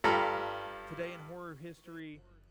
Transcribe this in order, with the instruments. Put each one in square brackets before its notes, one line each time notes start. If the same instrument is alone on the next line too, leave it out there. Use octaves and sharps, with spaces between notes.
[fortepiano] G2 G3 F4 A4 A#5 B5